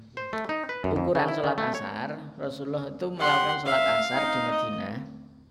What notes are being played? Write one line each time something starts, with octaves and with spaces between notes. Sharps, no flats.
C5
A3
D#4
B4
F#2
F2
C#3
E4
D#3
A3
C#5
G4 F#5 C6
E5 F5
D#4
D#5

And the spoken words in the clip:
ukuran sholat asar Rasulullah itu melakukan sholat asar di Madinah